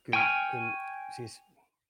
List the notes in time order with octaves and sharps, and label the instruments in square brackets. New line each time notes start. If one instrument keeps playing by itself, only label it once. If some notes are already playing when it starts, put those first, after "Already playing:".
[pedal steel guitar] G5 G#5 C#6 F6